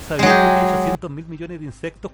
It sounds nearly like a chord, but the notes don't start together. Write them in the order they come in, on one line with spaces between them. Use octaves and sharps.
G#3 F#3 G#4 G4